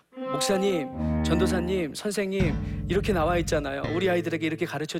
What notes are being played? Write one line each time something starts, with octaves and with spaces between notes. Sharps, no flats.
C4
D#2
G#1 C#2 G2 A3
A2